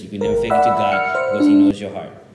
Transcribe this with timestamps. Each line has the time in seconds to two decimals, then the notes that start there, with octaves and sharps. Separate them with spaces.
0.21 G#1 A#4
0.50 D5 E5 F#5 B5 E6
0.92 F6 C#7
1.15 C5
1.40 D4